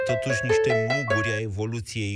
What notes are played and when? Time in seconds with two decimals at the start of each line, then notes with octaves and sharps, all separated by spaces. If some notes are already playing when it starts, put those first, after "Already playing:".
Already playing: C5
0.09 E5
0.30 C#5
0.49 A4
0.70 E5
0.90 E5
1.10 C#5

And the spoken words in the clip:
totuși niște muguri a evoluției